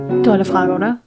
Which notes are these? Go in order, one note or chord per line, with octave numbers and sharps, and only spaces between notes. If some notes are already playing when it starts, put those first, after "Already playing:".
Already playing: C#3
F#3 B3 F#4
G#2
F#3 C#4 F4
D#3